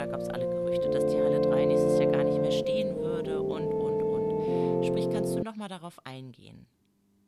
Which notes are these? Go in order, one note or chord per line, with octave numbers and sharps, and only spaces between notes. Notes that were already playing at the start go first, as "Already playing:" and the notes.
Already playing: A#2 F3 A#3 D5
C5
F2 D3 F3 A3
G2 D#3 A3 C4 C5
A#4
G4
A4
C3 F3 A#3